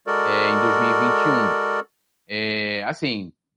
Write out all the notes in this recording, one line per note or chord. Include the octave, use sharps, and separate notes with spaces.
G#3 F#4 A4 A#4 D5